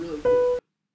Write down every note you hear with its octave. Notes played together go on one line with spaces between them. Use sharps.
B4